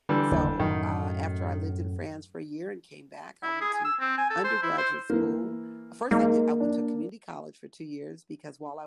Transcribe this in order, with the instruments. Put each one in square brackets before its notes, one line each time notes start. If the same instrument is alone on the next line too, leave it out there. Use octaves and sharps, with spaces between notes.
[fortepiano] D3 E3 G3
[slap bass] F#1 D#2
[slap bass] F#2 A2 F#3 [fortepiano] D#3
[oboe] E4
G#4
G#5
E6
C4
G#5
A4
C5
E4
C5
[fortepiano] E3 A#3
[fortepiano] G#3 D#4 [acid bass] A#3
[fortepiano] D4